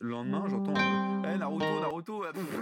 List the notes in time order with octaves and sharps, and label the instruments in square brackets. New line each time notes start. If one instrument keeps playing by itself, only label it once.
[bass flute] G3
[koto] C4 G5
D#3 A#5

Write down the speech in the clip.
Le lendemain, j'entends, euh, Eh, Naruto, Naruto,